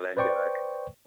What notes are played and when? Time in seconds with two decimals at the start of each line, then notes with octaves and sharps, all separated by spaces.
0.17 B4 C5 D5 G5 C#6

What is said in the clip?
lengyelek,